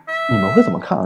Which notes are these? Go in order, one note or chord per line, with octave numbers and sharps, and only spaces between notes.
E5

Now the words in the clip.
你们会怎么看啊？